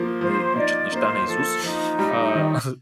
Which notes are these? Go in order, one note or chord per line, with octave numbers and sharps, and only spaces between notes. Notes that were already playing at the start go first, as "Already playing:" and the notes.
Already playing: F3 A#3
F3 C5
D#4 D5
A#3 C5
F3 A4
F3 D#4
G3
D#3